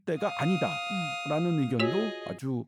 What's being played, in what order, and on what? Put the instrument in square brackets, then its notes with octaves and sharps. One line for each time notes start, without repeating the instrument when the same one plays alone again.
[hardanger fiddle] F5 D#6
[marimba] F4 F#4 C#5 [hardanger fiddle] G#4 D#5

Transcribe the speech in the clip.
때가 아니다라는 음. 의견도 아주